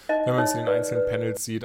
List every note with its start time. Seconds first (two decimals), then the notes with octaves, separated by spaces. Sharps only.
0.09 D#4 D#5
0.38 D#4 C#5
0.67 B4 D5
0.95 B4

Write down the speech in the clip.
wenn man es in den einzelnen Panels sieht.